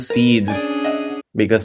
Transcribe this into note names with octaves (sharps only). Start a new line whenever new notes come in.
A#4 B4
C#4 D4 G#4 D5 G#5
D#5 E5 F#5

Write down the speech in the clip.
seeds because